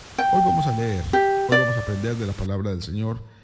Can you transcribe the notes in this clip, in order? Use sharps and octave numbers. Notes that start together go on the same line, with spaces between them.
G5
G4
D5